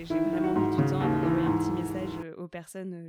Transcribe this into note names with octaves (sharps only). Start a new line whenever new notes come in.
D#3 E4
D#3
F#4
G#2
C#3
D#2
E3
G#2